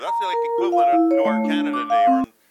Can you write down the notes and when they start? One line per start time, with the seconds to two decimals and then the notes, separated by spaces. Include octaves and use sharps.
0.07 A#5
0.33 A#4
0.58 F4
0.72 F5
0.93 E4
1.11 C#5
1.25 A3
1.45 D4
1.73 D6
1.90 F5
2.07 C4